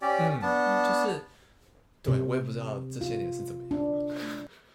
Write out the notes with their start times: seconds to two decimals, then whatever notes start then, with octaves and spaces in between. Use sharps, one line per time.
0.02 C#4 G4 D5
0.42 B3 D4 A5
2.08 C3
3.01 F4
3.71 D4